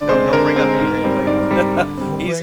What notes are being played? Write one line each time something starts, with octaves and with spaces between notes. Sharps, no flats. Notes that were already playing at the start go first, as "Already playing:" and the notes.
Already playing: D3 D5
G#3 C4 C5
D3 A#4
G#3 C4
G#2
G3 C4
G#2 D5
G3 C4
D3
G3 C4